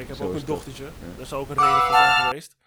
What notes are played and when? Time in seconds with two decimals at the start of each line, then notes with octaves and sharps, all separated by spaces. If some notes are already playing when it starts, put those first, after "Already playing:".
1.58 B4 F5 F#5 D6 E6
1.93 F#5 A5 F6